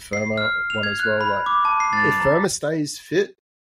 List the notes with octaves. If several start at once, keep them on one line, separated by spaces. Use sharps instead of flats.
C7
F6
F7
G#6
F#6
B5
D6
A5
C7
A6
A#5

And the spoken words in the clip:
Fermor one as well. Like Mm. if Fermor stays fit,